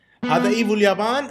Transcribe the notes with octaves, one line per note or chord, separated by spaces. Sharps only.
B3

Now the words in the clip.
هذا إيفو اليابان